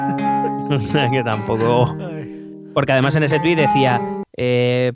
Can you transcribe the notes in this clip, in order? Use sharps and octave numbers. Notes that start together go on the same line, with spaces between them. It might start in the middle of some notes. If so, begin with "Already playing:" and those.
Already playing: C#3
G#3
G#3
G3
D#3
D#3
F3
G#3
G3